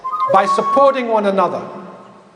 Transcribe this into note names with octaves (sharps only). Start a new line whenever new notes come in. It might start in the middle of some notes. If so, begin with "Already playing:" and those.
C6
D#6
C6
C#5
C#6